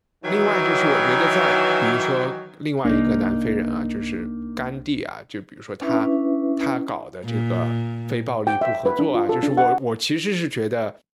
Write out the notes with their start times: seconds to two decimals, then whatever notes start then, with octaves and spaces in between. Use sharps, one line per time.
0.23 D#3 E3 F#3
2.85 C2 A#3 D4 D#4
5.81 C#4 D4 E4 B4 E5
7.25 A#2
8.47 G5
8.61 E5
8.86 B4
8.99 D4
9.14 F4
9.29 A4
9.43 D4
9.57 F#5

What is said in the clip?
另外就是我觉得在比如说另外一个南非人啊，就是甘地啊，就比如说他他搞的这个非暴力不合作啊。就是我我其实是觉得，